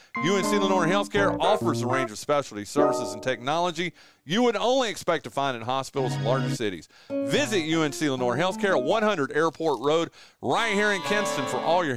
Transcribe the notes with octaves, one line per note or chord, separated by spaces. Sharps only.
A#3 C6 C7
G#3 D4 C6
A#1 D4 B4 C#5
G4 A#4 D#5 E5 F#5 C6
A#2
F4 E5
D4 F#4 A#4 D#5
C#3 B3 D#4 F#5 A#5 G#6
C#4
B2
F4
F#3
A3
D#4
F#5
D4 B5
D3 A3 C4 C#5 G5 G#5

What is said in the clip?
UNC Lenoir Healthcare offers a range of specialty services and technology you would only expect to find in hospitals in larger cities. Visit UNC Lenoir Healthcare at 100 Airport Road, right here in Kinston, for all your